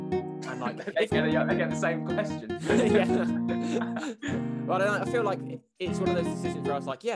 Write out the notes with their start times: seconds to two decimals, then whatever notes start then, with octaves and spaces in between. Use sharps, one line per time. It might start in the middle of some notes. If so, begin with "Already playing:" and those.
Already playing: D#3 F#3 C4
0.12 D#4 F#4
1.11 D#3 A#3 C#4 F4 G#4
1.31 D#4
1.51 F4
1.71 D#4
2.10 F4
2.30 D#4
2.50 F4
2.69 A#2 F3 A#3 F4 G#4
2.82 F#4
2.89 F4 G#4
3.09 D#4 F#4
3.29 D#4
3.49 F4
4.28 C3 D#3 A#3
5.07 F4
5.86 C3 F3 G#3
6.06 F4
6.18 F4
6.25 D#4
6.45 F4
6.65 F4 G#4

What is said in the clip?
and like they, if- get, they get the same question. yeah. well, I, I feel like it's one of those decisions where I was like, yeah,